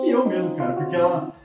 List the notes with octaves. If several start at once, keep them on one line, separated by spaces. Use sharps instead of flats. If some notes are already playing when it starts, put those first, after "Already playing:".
Already playing: C4
C#4
D#4
F4
F4
F#4